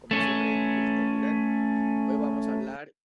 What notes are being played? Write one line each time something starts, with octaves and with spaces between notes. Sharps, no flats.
A3 C#4